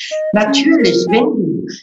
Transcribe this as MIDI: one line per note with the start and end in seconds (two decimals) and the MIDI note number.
0.11 0.30 75
0.34 0.44 75
0.47 0.76 61
0.79 1.06 70
1.09 1.21 80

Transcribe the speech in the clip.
Natürlich, wenn du